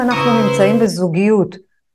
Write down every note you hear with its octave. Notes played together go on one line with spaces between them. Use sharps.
C#3 E4 B4 C5 A#5 C#6 D#6